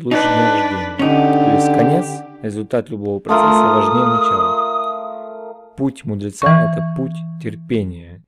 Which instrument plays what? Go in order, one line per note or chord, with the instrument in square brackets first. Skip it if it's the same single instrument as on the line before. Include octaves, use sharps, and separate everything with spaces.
[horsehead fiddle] D4 B4 [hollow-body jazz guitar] D#4
[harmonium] D3 [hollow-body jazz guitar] C#4 D#4 [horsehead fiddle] G4
[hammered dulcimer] A3 F4 A#4 [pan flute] D#6
[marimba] E3 C#6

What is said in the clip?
лучше дня рождения. То есть конец, результат любого процесса важнее начала. Путь мудреца– это путь терпения